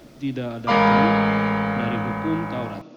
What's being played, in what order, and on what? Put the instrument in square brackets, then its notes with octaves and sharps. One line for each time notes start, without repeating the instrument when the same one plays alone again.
[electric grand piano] A1 G#3 A#4 F5 B5 D6